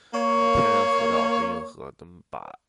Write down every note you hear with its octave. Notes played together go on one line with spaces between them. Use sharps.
A#3 C#5